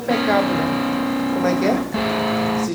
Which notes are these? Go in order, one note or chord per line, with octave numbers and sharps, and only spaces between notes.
B3 C#4
A3 G#4 C5 E5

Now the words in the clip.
pecado, não. Como é que é? Se